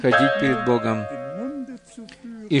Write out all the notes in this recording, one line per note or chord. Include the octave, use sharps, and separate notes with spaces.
C#5 D#5 F5 E6 G6 G#6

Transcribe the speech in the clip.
ходить перед Богом, и